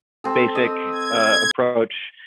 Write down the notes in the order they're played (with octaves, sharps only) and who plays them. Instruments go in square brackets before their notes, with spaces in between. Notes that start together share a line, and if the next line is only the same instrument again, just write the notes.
[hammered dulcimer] C4 A4
D#5
[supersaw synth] G#6